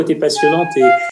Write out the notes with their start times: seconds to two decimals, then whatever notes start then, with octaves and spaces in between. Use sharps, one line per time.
0.36 G#5
0.81 F5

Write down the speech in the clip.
été passionnantes et,